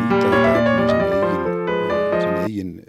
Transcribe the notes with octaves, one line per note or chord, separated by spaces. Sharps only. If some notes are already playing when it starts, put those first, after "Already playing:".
Already playing: A#2
G3
A#2 C#5
E5
A#2 D5
C#5
G3 D5
D#5
G3 D5
D5
F3 C5
F3 A4
G#3 B4
G#3 D5
F3 D#5